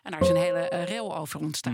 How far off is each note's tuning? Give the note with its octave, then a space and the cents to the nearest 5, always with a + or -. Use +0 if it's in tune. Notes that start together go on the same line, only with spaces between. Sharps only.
C5 +45